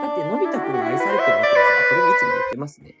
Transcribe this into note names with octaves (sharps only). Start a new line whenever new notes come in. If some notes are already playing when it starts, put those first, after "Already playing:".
Already playing: D4
E4
F#4
G4
F#4
E4
F#4
B4
C5
E5
D5
B4
C5